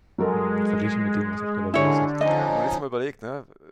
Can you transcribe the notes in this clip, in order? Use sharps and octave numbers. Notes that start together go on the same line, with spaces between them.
F#3 G#3 A4 A#4
D3 G#3 C#4 D4 E4 G4 G#4 C#5
F3 C#4 D#4 D#5